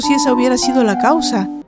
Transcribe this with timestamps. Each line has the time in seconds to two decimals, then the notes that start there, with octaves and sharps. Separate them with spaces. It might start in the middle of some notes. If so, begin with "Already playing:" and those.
0.03 D4 A5 B5
0.33 F4 A#5 C6
0.62 B3 F5 G5
0.92 B3 F#5 G#5
1.22 D4